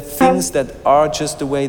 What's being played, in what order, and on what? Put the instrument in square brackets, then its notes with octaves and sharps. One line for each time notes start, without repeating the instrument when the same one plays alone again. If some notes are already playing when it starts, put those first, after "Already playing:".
[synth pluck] C4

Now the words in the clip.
things that are just the way